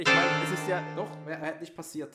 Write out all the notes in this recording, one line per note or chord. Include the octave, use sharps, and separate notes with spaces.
D#3 D4 A4 C5 F5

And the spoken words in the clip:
Ich meine, es ist ja. Doch, wär, hätte nicht passiert.